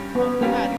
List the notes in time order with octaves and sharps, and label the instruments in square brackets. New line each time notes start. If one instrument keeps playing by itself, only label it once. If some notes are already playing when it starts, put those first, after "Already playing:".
Already playing: [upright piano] G2 G3 C#4 G4
[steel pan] B3
[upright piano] G2 G3 C#4 G4 [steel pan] A#3